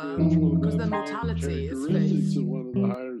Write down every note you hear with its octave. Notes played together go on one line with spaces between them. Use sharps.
F2 E3 F3 D#4 E4
D#5 G5 A#5 C6 D#6 G#6
E2
D#3 G3
B2 G3